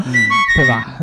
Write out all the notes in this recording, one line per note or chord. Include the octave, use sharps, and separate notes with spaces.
B6
C#6
A#6
A#6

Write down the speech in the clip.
嗯，对吧？